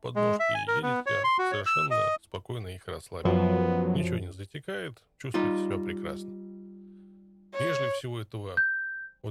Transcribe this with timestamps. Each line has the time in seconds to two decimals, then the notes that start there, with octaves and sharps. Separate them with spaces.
0.16 G#3
0.40 E5
0.55 G#5
0.68 A#4
0.83 B3
1.06 C#5
1.24 C6
1.38 F#4
1.52 C#5
1.66 E6
1.91 D#5
3.25 F#2 F3 F#3 B3
5.34 G3 D#4 F4
7.54 C#5
8.57 G6